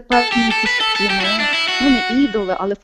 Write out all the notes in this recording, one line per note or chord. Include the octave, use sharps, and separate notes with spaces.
A4
G4
A4
B4
A4
A4
G4
F#4
E4
D4
E4
F#4